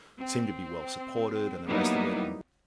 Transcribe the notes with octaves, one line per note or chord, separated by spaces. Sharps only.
C4
F#3 G3 A#3 B3 D#4 E4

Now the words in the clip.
seem to be well supported and the rest of it. And